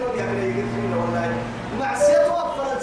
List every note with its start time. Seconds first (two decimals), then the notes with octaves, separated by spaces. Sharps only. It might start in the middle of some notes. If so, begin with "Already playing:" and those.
0.16 A#2
2.00 D5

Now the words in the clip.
ما بيقدر يقرسين والله. معصية وفرت